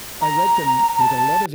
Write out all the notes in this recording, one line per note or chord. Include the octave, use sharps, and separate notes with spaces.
A#5
A#5
A5